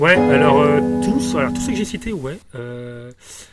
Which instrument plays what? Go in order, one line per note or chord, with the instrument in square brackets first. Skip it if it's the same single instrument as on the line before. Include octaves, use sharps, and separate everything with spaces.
[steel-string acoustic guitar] E2 G2 B3 G#4 F5 G#5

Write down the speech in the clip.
Ouais, alors euh, tous, alors tous ceux que j'ai cités, ouais, euh,